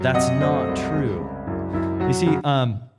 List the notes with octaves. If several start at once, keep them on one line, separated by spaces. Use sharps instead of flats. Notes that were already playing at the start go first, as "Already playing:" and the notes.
Already playing: F#2 F#3
C3 D#5 F#5
A3 C5 D#5
C2
G#3
C#3
F#2 E4
F#2 E4
F#3 F#4
C#3 F#4